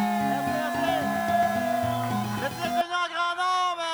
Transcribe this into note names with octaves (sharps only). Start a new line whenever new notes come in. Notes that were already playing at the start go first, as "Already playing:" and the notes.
Already playing: G#3 G#5
C#3
B3 G#5
C#3 A#5
F#5
G#3 F#5
F#5
A#2 F5
F#5
B3 F5
A#2
G#3 F#5
G#5
B2 G#5
G#5
B3 F5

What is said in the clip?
Merci, merci! Merci d'être venu en grand nombre.